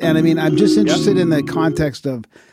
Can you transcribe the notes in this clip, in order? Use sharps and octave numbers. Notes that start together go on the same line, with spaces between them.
D#2 C#3 F#3 A#3 C#4 F4
F#4
F4
D#4 F#4
D#4 F#4
C3 D#3 A#3 C#4 F4
A#3 C#4
C#4 F4
F4 G#4